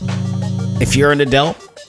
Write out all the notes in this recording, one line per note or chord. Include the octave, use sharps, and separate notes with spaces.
G#2 C3 F#3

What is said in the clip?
If you're an adult,